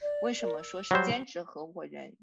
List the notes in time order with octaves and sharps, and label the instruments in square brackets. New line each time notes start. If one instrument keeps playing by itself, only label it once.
[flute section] D5
A#4 D5
E6
[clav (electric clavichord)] F#3 G3 C5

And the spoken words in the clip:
为什么说是兼职合伙人？